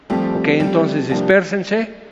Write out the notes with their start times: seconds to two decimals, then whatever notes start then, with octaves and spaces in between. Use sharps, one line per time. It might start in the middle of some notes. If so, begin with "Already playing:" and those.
0.10 F3 G3 A3 C4 G4
0.60 G3
1.09 C3 F3 G3 A#3 D4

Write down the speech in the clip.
Ok, entonces dispersense,